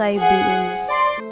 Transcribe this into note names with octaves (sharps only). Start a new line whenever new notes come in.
G#4 F#5
D5 C6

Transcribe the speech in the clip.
I've been.